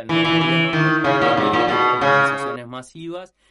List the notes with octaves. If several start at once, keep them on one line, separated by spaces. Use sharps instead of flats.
E3
E3
E3
D#3
C#3
A#2
G#2
A#2
B2
C#3